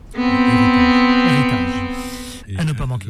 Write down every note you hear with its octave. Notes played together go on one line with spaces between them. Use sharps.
B3 C4